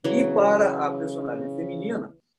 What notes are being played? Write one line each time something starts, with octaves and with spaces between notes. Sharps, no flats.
C#3 E3 F#3